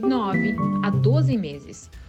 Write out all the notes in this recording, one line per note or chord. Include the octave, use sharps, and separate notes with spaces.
C4 G4
E3 A#3 B6
D3 G3 C#6
C3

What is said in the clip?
9 a 12 meses.